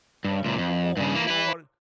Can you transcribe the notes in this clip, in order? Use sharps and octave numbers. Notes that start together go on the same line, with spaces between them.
G2
C#2 A#2
F2
G2 C#3
E3 A#3
E4 B4